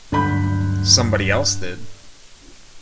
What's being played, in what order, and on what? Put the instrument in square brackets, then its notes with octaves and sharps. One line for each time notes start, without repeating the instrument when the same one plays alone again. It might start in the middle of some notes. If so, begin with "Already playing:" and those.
[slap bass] D2 G2 F#3 [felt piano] D3 B5 G6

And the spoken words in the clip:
Somebody else did,